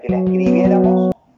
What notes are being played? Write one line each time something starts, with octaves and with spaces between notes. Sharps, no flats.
F#3
F#3
B3
F#3
F#3